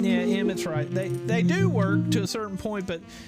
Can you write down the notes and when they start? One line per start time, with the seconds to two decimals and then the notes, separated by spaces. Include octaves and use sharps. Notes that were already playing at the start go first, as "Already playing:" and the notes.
Already playing: A#3
0.17 G#4
0.46 F4
0.75 C3
1.02 F4
1.32 F3
1.60 A#2
1.88 D#4